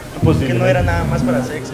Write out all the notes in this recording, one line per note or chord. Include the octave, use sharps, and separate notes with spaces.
E2 G2 A#2 D#3
B2
A1 F2 G#2
D2
B3